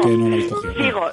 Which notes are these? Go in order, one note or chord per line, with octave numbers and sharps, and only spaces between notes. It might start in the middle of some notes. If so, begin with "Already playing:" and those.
Already playing: F4
G#4
A#4
A#4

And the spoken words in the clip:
que no la habéis cogido. Sigo.